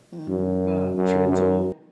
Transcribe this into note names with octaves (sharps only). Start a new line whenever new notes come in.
F#2
F#2
F#2